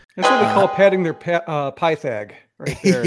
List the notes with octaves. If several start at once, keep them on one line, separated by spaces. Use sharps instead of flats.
G#3 B4 G5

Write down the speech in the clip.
That's what they uh, call padding their pa- uh, Pythag right there.